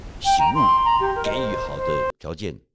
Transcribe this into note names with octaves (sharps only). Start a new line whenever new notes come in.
G5
A#5
C6
A#5
G4
A#4
D#5
C5
C5